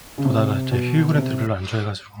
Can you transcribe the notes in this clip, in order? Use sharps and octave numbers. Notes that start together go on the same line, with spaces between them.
C#3
C3
B2
C3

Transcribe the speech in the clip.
보다가 제 휴그랜트를 별로 안 좋아해가지고.